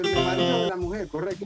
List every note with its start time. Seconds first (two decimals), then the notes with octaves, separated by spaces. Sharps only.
0.04 G4
0.16 C3 F4
0.38 F3